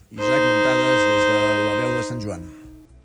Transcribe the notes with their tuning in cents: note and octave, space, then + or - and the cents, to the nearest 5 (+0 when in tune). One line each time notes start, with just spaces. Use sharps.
D#4 +0 C5 -10